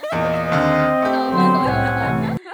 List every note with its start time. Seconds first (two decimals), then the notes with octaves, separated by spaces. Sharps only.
0.12 E2 A#2 D#5
0.52 D#2 D3 C4
1.02 A3 G4
1.31 D3 F#3 B3 C5
1.66 C2 A2 C#4 F#5 G#5
2.03 C3 E3 A3